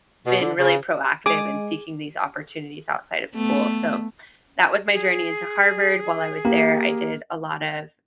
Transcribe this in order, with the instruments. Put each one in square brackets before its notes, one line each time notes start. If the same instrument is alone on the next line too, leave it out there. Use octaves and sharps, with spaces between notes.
[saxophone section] B2
D3
C#3
[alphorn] G#3 [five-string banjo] G#4 [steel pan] D6
[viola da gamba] A3 B3
[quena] G#4
[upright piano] A#3 [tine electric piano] G4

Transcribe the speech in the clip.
been really proactive in seeking these opportunities outside of school. So that was my journey into Harvard. While I was there, I did a lot of